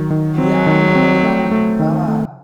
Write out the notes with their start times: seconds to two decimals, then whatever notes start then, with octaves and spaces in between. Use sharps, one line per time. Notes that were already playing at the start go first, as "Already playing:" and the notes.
Already playing: D#3 F#3
0.10 D#3
0.38 F#3 C4
0.66 D#3
0.95 C4
1.23 A3
1.51 A3
1.80 D#3
2.08 A3